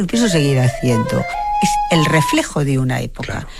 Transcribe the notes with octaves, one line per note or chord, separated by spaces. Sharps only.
D5
E5
D5
F5
E5
B4
C5
F5
G#5
C6
B5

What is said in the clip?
Lo pienso seguir haciendo. Es el reflejo de una época.